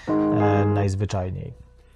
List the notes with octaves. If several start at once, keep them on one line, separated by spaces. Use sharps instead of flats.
G#2 D#3 G#3
G#4